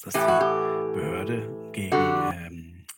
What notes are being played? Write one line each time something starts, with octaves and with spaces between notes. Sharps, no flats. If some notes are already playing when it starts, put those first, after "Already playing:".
A2 E3 A3 G4
F#4
G4
D3 G3 F#4